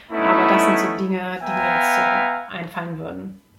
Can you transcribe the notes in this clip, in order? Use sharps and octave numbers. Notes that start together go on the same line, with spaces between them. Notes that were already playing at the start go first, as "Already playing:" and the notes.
A3 B3 C#4 D#4 E4
B3 E5 F5 G5 G#5 A#5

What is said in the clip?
Aber das sind so Dinge, die mir jetzt so einfallen würden.